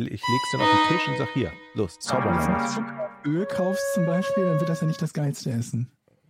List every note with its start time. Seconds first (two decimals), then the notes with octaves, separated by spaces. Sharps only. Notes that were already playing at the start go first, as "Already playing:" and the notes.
0.22 B5
0.60 D#4 B4
2.06 C#3 G3 A#3
3.40 C#5
4.22 C#5